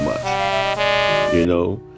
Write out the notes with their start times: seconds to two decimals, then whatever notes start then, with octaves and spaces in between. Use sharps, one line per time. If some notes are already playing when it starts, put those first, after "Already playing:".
Already playing: D#5
0.24 G3 F#5
0.38 F5
0.51 E5
0.64 D#5
0.77 G#3 D5